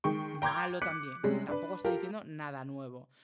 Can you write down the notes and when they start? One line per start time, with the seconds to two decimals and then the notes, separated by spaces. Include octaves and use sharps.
0.04 D#3 G#3 G5 C#6
0.42 G5 A#5 C6 D6 G6 G#6
0.82 D6 F#6 B6 C#7
1.24 C3 G3 G#3 C#4
1.49 D4 B4
1.85 F4 G4 A4 A#4